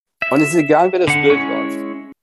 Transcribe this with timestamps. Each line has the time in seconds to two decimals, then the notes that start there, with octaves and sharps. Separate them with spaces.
0.22 E5
1.07 D3 F#5
1.30 G#3 C#4 E4 C#5